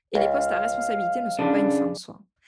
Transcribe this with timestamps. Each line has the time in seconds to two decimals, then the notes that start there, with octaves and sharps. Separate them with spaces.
0.15 C#2 F5
1.39 C#3 D4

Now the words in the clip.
Et les postes à responsabilité ne sont pas une fin en soi.